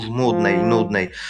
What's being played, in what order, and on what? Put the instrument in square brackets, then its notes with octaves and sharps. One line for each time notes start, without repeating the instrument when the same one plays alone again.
[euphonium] F3